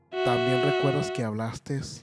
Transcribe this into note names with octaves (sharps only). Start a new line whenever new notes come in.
F#4 E5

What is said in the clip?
también recuerdas que hablaste